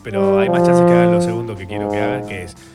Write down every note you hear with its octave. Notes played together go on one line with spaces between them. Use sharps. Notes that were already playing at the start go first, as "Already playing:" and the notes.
G3
F3
G#2